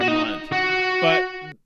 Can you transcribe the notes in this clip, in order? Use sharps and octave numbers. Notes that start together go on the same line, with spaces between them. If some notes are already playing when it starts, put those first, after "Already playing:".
F#4
D#4
F#4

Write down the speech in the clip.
a month. But